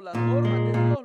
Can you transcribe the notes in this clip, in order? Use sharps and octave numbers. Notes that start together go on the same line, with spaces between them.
A#2
G#3
A#2